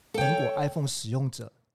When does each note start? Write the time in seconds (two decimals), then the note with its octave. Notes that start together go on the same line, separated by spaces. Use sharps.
0.14 A4
0.18 G5
0.21 C#5